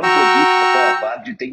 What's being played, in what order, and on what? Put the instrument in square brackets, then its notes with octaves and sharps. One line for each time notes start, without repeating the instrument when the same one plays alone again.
[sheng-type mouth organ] F#4 G5 A#5 C#6 E6